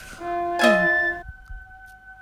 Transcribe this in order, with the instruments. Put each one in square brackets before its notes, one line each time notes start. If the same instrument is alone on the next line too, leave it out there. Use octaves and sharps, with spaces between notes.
[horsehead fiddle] F4
[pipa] D#5 E5 G#5 [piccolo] A6